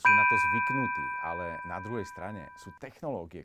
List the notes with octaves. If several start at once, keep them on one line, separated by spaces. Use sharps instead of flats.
B5 G6 D7 D#7